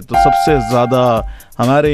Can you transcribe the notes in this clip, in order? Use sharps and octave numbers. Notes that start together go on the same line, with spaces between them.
F5 G5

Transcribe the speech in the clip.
तो सबसे ज़्यादा हमारे